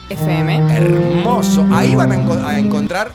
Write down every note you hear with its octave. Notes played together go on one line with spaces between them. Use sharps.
D#3
F3
G3
C3
G#2
G#3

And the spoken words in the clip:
FM. Hermoso. Ahí van a, enco- a encontrar